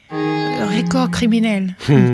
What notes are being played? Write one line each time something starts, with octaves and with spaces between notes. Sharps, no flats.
D#3 G#4
F3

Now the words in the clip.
record criminel, hmm.